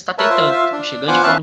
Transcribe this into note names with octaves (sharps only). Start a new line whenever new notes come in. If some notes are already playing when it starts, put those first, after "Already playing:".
A#4 B4 C#5 E5 A5
F4 C5 E5
F4 E5
D4
B3 F4 C5 F#5 G#5 D6
C#4 E5 F5 A5 F#6